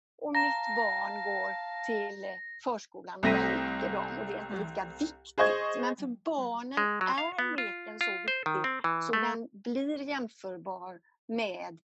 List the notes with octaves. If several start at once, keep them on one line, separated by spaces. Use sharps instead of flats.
F5 A5 A#5 A#6 E7
C2 A3 C4 A#6 B6 D#7
G#4 C5 D#5 C#6 G#6
G#3
F#3
F5
B3
F4
F4
C5
D#3
C4
E3
A3